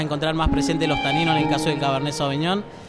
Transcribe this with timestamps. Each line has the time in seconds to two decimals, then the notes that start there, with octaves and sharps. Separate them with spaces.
0.48 C#4 G#4
0.84 G5 G#5
1.39 D#3 A#4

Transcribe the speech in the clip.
encontrar más presente los taninos en el caso del Cabernet Sauvignon.